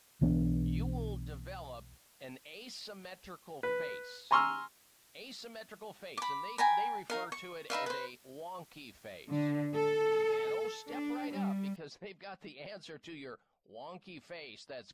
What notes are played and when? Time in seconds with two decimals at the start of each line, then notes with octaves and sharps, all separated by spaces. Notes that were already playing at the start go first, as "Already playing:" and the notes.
0.21 B1 E3 B3 D4
3.63 B4
4.31 G#5 A#5 C6 C#6 E6 F6
6.17 B5 D6
6.58 G5 G#5 A#5 B5
7.10 D#4 A#4 F5
7.32 C#6
7.70 D#4 B4 E5 F5
7.86 B4 C5
9.30 D3
9.75 A4
10.90 D4
11.31 G3